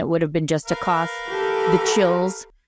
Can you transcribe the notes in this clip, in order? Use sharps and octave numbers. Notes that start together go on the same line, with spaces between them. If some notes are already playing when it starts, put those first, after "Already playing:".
A#4 B4 F5
G4 A4